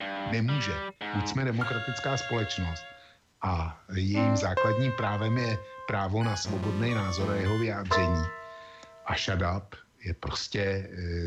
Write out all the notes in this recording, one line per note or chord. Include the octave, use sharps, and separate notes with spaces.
G2
G3
G#2
C#5 F5 F6
C4 D4
C5
G#5 F#6
F#2 A2 F3
F3 G3
D5 C#6
F2 F3 A3
C6 F#6 A6
A#4 E5 C6 E6 A6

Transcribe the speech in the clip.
Nemůže. Buď jsme demokratická společnost, a jejím základním právem je právo na svobodný názor a jeho vyjádření. A shut up je prostě e,